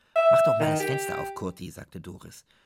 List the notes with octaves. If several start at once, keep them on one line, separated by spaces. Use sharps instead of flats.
E5
D#3
G4